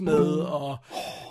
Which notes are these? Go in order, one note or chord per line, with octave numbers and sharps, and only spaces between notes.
G3
A3
F3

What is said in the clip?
med, og,